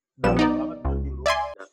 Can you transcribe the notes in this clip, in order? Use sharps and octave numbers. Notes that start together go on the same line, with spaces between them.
A#1 F3 G3 B3 E7
B3 D#4 D5
C#2
D5 E5 G#5 C6